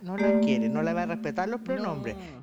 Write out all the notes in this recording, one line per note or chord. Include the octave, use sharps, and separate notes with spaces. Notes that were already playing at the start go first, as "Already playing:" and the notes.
A3 A#3 G4 D5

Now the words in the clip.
No la quiere, no la va a respetar los pronombres. No.